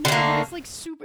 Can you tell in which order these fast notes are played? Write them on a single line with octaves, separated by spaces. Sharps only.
D3 A3 A#3